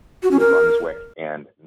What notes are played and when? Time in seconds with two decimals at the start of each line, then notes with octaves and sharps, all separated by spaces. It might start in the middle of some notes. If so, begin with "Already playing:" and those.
0.23 F#4
0.31 C#4
0.40 A#4